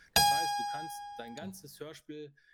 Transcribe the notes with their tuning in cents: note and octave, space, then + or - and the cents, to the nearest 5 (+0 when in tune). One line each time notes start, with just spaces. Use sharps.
G#5 -25